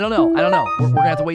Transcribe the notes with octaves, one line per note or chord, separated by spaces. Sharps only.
E4
D5
A#5
D#6
B2
G5
D5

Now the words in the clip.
don't know. I don't know. We're, we're gonna have to wait